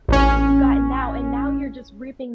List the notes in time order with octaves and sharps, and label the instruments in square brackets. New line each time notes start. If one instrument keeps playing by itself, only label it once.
[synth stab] A1 C#4